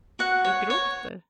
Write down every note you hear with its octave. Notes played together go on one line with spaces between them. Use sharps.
F#4 F#5
C#5
C#5